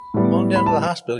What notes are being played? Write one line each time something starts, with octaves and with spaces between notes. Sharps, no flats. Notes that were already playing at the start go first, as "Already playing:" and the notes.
Already playing: B5
A2 G3 B3
B5
A5